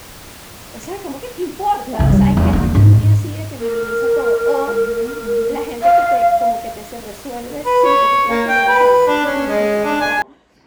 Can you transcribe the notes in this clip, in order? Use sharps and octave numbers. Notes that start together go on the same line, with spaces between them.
C#3 E3
G3
E2
D3 A#3
G#2 D4
A#4
F5
B4
C#5
A#3
G5
B4
D4
C#4
G#3
D4
G#5